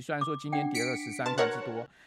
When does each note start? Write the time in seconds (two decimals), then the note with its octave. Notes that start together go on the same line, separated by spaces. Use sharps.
0.21 D6
0.52 D4 F#5 G5
0.74 B6 C#7 D7
1.26 F#4 B4 A5 C6
1.38 A#4 C#5 F#5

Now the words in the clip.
虽然说今天跌了十三块之多，